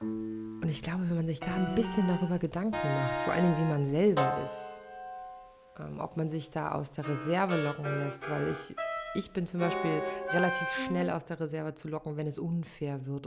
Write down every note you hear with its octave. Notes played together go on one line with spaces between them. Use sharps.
A2
E3 F#3 F#5 F#6
G4 A#5
D#4 F4 G#5 A#5
G#3 A4 C5 F#5
E3 G3 D#4
D4 A4 A#4 C#5 D5
A#2 G3
A#3 B3 E4 G4 G#4
D#5 E5
G#3 F#4 G4 C#5
C5 G5
C4